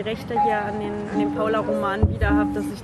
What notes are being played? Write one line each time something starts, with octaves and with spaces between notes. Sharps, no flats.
G#5
G5
E4
D4
B4
C#5
D4